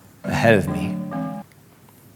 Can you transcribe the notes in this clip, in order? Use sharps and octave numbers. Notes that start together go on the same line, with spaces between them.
D3 G3 B3 D5
F#3 A3 D4 C#5
E3 G#3 C4